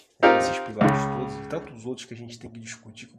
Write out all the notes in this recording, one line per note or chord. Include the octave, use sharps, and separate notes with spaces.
C4 D#4 F4 G4 A#4
C#2 C#3